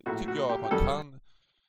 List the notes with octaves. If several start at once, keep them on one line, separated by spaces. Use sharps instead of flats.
A#1 A2 A3 F#4
F#4
G4
G4
F#2 D#3 G3 A4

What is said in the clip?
tycker jag att man kan